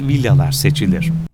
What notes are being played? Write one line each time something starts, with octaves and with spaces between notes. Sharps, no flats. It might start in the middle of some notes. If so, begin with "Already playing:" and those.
B2
C#3
D3
F#3
E3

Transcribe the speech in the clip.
villalar seçilir.